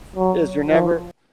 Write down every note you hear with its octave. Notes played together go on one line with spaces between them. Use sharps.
F#3
F3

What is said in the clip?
is you're never